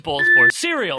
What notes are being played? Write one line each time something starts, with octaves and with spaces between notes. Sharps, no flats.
F4 A6